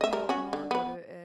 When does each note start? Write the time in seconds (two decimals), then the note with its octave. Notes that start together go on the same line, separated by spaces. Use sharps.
0.01 D#5 E5
0.13 G3 A#4
0.29 C#4 F#4
0.53 D3
0.71 B3 B4